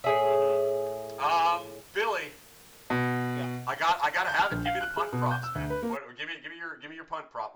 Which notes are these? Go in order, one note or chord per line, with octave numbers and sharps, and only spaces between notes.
A2 G#4 E5
B2
G6
F6
A#1
F5
F#6
G#4
B2
G6
E6
D2
B4
A#3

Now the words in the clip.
Mm-hmm. Um, Billy. Yeah. I got I gotta have it. Give me the punt props, man. What give me give me your give me your punt prop.